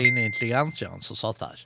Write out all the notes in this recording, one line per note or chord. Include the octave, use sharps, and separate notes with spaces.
C7